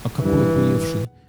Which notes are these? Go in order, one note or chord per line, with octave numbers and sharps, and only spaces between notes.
G2 E3
G2